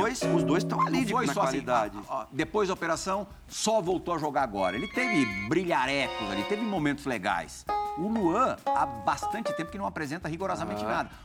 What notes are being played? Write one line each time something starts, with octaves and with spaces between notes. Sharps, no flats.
E3 C#4 F#4 B4 D5 D#5
C#6
F4 C7 C#7
F4 C5 C#5 F#5 A#5 D#6
G#4
A#5
C#4
G#4
D5